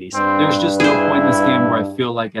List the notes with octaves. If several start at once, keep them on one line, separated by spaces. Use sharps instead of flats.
G2 C4 B4
E4 G#4 C5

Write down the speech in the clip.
80s. There's just no point in this game where I feel like